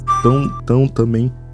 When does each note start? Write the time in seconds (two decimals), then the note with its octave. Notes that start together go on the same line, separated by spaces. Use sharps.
0.07 D6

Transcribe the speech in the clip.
tão tão também